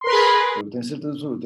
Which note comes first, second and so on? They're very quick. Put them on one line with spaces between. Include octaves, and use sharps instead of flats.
C6 A#4 B4 B5 G#4